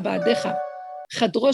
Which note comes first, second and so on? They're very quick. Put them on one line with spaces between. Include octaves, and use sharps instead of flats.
D5 F#5 C#5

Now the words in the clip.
בעדיך. חדרו